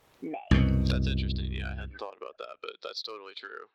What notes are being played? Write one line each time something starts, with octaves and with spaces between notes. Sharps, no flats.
C2 F#2 B2